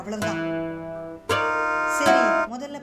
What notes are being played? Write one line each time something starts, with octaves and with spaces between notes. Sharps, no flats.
E3
D#4 F4 A#4 C#5 D5
E4 F#4